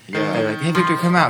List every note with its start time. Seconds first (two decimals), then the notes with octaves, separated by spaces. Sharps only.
0.13 D#3 C7
0.75 F3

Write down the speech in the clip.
Yeah. They're like, hey, Victor, come out.